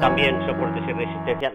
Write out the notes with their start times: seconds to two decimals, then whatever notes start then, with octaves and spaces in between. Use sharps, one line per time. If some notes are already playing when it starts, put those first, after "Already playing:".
Already playing: F#2 E3 C#5
0.58 E3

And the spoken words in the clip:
también soportes y resistencias.